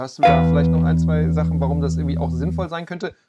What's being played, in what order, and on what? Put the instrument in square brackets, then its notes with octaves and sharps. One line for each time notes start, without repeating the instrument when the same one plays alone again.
[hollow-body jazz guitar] E2 B4 F5